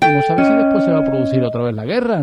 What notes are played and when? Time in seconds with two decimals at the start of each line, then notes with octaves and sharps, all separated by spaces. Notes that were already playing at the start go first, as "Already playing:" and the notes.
0.02 A4 G5
0.38 C#4 D#5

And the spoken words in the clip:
tú no sabes si después se va a producir otra vez la guerra,